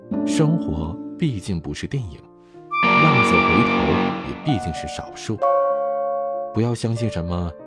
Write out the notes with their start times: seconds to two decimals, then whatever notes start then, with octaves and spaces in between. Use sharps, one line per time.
0.11 A3 C#4 D4
2.71 D6
2.84 F#2 A#3
4.49 F#5
5.42 C#5 F5 C#6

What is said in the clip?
生活毕竟不是电影，浪子回头也毕竟是少数。不要相信什么